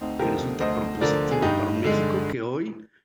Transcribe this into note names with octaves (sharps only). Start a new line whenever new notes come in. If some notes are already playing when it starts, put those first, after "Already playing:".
Already playing: D2 C4 D#4
D3 F3 G4 A#4
D2 C5 D#5
D3 F3 A#4 D5
G#4
G2 D#4 G4
D3 G#3